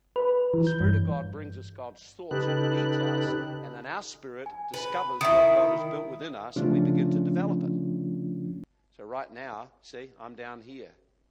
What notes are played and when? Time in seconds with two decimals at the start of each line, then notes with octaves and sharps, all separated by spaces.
0.16 B4
0.54 E3
0.67 G6
0.80 G2
2.31 C#3 D#4 G4 A4 B4 F#6
4.46 G#5
4.74 B4
5.21 D#3 E4 E5 D#6
6.56 C#3 F3 A3 C#4 D4 F4